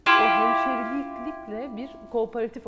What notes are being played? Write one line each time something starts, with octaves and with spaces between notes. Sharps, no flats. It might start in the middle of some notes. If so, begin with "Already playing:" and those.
E4 F4 G4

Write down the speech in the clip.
o hemşerilikle bir kooperatif